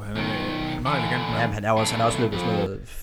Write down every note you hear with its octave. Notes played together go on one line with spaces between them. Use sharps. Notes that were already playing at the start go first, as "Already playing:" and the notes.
B1 D#3
D3 E3
B1 A2
F2